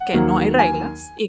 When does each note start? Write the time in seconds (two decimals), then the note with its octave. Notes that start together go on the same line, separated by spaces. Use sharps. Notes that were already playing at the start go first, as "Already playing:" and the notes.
Already playing: F#5
0.13 D#2 D#3 F#3 A#3
0.59 G#5